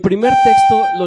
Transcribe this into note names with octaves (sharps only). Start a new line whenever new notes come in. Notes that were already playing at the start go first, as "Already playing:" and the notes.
G5